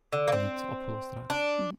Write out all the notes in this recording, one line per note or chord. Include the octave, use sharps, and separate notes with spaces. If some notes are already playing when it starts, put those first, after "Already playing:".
D3
A#3
C4
D4